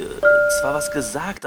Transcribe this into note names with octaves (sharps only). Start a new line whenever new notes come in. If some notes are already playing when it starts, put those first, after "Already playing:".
D5 F6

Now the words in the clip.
äh, zwar was gesagt,